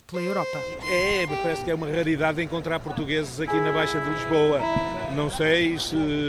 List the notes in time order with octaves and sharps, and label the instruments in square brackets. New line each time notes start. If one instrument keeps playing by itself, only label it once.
[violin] C5
C6
G4
[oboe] E4 [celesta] G#4 G#5
[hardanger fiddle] E4 [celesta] A#5